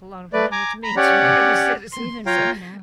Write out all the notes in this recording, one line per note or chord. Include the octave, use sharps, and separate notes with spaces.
A3 B4 D5
G#5 A#5 D6
A#5 B5
C#4 G4 C#5 D5 F#5
C6
F4 C#5 F5 G5 A#5